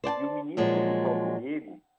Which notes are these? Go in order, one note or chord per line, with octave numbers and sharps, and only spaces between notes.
C5 D5 G5 A5
A#2 F3 F#3 G#3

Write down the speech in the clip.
E o ministro Vital do Rego,